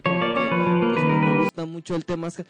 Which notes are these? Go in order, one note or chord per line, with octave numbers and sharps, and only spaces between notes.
F3 C#5
A#3 D5
C#4 C#5
F3 B4
F3
A#3
D#3 B4
G3 A#4
A#3 B4